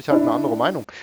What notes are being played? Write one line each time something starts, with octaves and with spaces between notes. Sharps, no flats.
D4 E4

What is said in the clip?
ich halt eine andere Meinung.